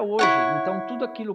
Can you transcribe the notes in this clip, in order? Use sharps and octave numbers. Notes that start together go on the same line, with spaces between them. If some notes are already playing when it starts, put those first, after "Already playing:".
E4 C#5 F#5